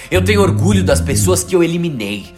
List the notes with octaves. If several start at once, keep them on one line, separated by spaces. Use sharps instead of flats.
F#2
G#2
F#2
E2
G#2
F#2